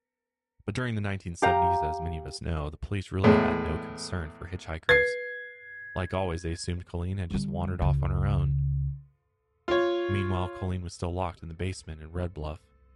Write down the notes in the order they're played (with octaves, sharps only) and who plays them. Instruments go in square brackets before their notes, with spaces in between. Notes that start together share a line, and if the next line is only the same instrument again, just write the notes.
[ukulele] G4 F5 A#5
[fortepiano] E2 A2 G#3
[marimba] B4 [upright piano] G#6 C7
[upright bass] D3 G3
C#2 C#3
[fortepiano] F4 C#5